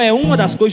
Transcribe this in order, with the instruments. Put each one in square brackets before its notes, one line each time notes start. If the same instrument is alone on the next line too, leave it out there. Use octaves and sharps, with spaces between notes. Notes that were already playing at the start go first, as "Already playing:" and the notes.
[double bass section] A#2 A#3 C#4 [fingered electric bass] E3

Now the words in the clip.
é uma das coisas